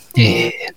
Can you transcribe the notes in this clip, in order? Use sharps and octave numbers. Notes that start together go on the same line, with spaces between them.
F4
A#1 A#2 E3 F3 E4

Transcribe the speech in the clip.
えー、